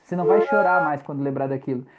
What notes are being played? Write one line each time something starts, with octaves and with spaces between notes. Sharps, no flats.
F4 A4
C#5 G#5 F6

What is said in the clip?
Você não vai chorar mais quando lembrar daquilo.